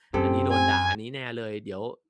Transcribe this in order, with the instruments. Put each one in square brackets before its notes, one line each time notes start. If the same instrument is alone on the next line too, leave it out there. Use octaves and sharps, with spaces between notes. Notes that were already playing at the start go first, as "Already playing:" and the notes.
[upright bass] F#2 [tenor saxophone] C4 [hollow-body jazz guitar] G4 A4
[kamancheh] G#5